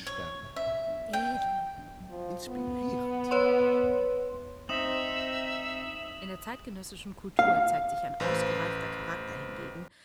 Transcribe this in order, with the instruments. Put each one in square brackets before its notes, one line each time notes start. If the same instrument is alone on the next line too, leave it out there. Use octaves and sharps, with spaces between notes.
[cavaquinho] C#5
E5
G5
[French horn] F3
B3
[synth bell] B4 C#5 C6
[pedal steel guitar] C4 D#4 [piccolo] E5 [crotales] D#6 E7 F#7
[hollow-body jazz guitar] F5
[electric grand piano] A1 B4 C5